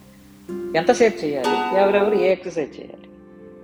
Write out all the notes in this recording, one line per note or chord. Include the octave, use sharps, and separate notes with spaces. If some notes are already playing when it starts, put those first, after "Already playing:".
B3 G#4 A5 A#5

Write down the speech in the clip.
ఎంతసేపు చేయాలి? ఎవరెవరు ఏ ఎక్సర్సైజ్ చేయాలి?